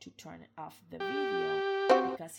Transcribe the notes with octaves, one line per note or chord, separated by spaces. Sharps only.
G4
C4 F#4